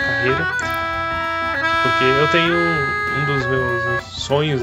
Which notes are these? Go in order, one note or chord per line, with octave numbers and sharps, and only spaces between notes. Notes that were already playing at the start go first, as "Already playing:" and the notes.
Already playing: C#4
E4
F#4
B4
E4
C#4
E4
G#4
C#5